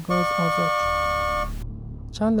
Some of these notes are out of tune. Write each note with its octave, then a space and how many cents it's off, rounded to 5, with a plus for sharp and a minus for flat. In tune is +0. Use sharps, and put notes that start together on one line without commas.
D5 +30 F5 +35 C#6 -15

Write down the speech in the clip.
گاز آزاد شد. چند